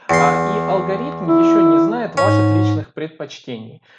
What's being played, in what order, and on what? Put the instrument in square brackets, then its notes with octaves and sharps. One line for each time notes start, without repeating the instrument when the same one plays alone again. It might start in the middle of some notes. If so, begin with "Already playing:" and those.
[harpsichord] E2 C6
[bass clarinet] E4
[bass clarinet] G#2 [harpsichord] C#4